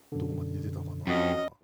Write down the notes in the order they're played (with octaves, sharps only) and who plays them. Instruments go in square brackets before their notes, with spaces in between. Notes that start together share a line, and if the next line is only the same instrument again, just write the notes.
[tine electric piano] F#2 B2 D3
[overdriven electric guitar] F2 [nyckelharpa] C#4 D#5 [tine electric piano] F#4 F#5